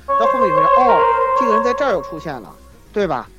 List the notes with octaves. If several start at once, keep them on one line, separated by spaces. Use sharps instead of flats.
C#5
C5
C5
C#5
C5
A#4
C5
C5
C#5
C#5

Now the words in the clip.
到后面你会说哦，这个人在这儿又出现了，对吧？